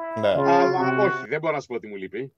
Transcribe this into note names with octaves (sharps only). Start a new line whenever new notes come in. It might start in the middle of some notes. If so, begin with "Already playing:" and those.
Already playing: E4
C#3 F4
C3 F#4